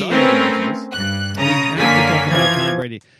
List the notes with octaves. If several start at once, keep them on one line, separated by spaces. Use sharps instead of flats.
A3 C4 C#4 A#4 B4
G2 F#6
C#3 A#5 D#6
F#2 D3 A#3 C#4 G#5 B6
E3 F3 G#6